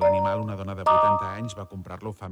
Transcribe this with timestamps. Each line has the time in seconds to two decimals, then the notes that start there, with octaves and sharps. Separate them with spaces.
0.01 D5 A#5
0.86 D#5 A#5 D6 D#6